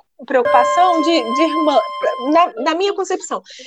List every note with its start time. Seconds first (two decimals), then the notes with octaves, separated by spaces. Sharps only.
0.45 D5 C6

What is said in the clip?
preocupação de, de irmã, na, na minha concepção,